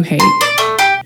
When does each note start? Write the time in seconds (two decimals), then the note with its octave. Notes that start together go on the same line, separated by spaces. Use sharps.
0.20 C6
0.41 D5
0.58 A3
0.79 G4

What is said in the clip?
hate,